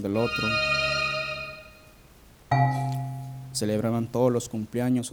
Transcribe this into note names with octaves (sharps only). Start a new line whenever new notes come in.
C#2 D#5 D#6 F6
C3 F5 G#5